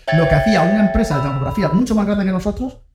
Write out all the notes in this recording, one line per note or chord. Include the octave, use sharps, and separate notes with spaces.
C#5 E5 G5 G#6 A6
B5 E6